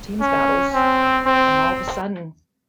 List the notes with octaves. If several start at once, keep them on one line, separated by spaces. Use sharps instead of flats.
C#4
C4
C4